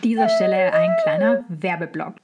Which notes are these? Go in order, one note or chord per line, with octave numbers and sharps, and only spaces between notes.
G5
E5
D#5
C#5
D#5
E5
D#5
C#5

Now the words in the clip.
Dieser Stelle ein kleiner Werbeblock.